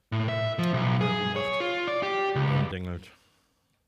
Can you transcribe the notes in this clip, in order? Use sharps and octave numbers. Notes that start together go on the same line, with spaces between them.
A2
E5
F3
B1
G#4
C#5
F4
D5
G4
C#2